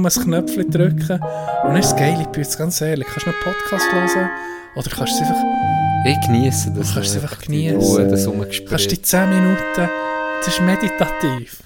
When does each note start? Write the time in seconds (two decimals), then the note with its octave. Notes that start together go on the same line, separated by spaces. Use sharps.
0.16 B3
0.37 D#4
0.68 D#3
1.22 B4 D#5 G#5
1.47 D#5 F5 G#5
1.63 C4 D4 F4 G#4 C#5
1.83 A2 C#3 G4 D#5 F#5 G5
3.03 G#4 C#7
3.76 C#4 F4 A5 A#5
4.98 A#3 C4 G5
5.62 G2 D#3
7.65 G2
9.13 D#4 C5 A#5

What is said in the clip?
ein Knöpfchen drücken und dann ist es geile Bühne, ganz ehrlich. Kannst du einen Podcast hören oder kannst du es einfach ich genieße das. Kannst es noch, einfach die geniessen. Ruhe, das kannst die Rumgespräch. 10 Minuten, das ist meditativ.